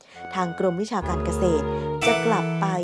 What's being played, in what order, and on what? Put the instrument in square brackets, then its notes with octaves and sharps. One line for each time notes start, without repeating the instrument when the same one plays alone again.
[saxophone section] F2 F#5
[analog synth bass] D2 [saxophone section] B3 C#4 G#4 [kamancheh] A#4
[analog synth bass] E3 [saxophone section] A4 [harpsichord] E5 F#5 D6